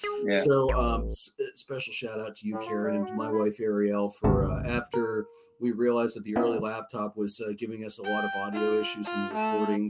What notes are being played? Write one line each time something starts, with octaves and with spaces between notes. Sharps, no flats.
G#4
A1
A2
F4
G3
F#4
D4
E4
G#1 D2 C3 F#4 A5
A#4
A#3 B3 C#4 E4 D#5
G5
F4
F4
A3